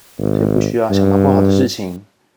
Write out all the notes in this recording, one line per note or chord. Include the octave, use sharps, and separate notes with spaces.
G#1
G2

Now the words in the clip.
所以不需要想到不好的事情，